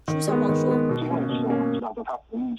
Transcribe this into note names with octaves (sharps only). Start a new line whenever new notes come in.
D#3
G#3 B3
D#3
G#3 B3
B2
A#3 C#4
B2
A#3 C#4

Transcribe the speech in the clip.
舒孝煌说：“歼二十我们知道说它服役